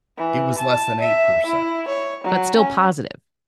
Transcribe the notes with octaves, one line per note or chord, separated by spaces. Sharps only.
E3
A5
E5
E4
C#5
F#3
C#4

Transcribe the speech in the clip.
it was less than 8%. But still positive.